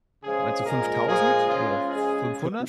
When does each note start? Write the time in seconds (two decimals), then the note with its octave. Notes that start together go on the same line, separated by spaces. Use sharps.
0.23 C#3 F3 G#3 G#4
0.65 A#2 G#3 A#4
1.07 A#2 F3 G#3 G#4
1.48 C#3 F3 G#3 F4
1.90 C#3 G#3 G#4